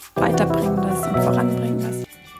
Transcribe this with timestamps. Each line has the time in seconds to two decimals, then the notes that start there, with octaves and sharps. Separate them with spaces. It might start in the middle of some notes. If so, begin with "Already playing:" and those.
0.16 E2 C3 E3 G3 G4
0.34 F#4
0.50 E4
0.66 G4
0.77 F#4
0.91 F#4
1.03 E5
1.14 B2 F#3 E5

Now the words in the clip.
weiterbringendes und voranbringendes.